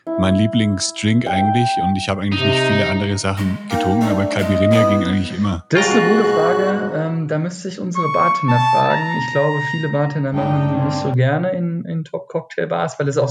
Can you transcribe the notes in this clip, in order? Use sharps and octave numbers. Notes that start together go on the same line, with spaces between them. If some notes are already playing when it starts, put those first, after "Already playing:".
E4
G5
C3 D#4
G#3
A#3 D#4 G5
A3 D4 D#4
G#3 D#5
B2 B3 E4
G#2 B2 F4 F#4 G#4 G5 A#5 F#6
C#6
A5
A#5
G2 G#3 A3 D4 D#4 G5
A#3 C4 C#4